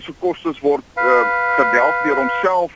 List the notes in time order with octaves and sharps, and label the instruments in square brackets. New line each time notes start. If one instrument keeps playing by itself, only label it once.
[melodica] B4 F5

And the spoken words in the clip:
se kostes word uh gedelg deur homself